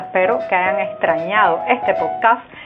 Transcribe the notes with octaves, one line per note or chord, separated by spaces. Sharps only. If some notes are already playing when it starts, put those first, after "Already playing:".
Already playing: F#5
F#5
E5
D#5
E5
F#5
G#5
F#5
E5
F#5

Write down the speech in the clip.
Espero que hayan extrañado este podcast.